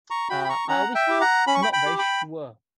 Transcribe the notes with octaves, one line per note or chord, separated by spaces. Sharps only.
A#5 C#6
F#4 G5 B5
B5
A#5 C#6
C#4 F#5 A#5
E5 G5
E4 G4
F#5 A#5
C#4 B5
C#6
G5 B5
G5 B5
G4
G5 B5